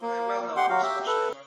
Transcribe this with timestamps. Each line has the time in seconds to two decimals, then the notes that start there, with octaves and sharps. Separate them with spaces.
0.02 A#3
0.57 G4 F#5 C6
0.69 F#3 F#4 F5
0.82 G4 E5
1.07 A4 B4